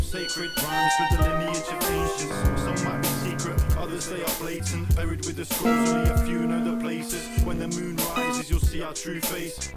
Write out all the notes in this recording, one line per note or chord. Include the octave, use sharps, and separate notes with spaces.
F#6
G5 A#5
D#5
D#5
C6
F4
G4
C#6
G1 A#2 C#3
F#2
A#3 E5 F5
B3 B5 D#6